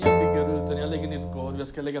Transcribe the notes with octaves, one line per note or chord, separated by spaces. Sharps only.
F2 A4